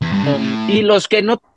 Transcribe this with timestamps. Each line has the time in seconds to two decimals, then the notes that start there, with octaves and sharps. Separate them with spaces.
0.02 E2
0.12 G2
0.23 C#3
0.33 A2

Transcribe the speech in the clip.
um, y los que no